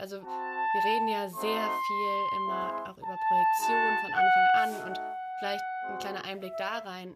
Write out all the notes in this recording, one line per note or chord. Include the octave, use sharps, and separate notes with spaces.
C4 F#4 A5
A3 C4 D#4 F#4 C6
G#3 C4 E4
A5
G#3 D#4 F#4 A5
F#5
A3 D#4 F#4 F#5
G#3 C4 F#4
E5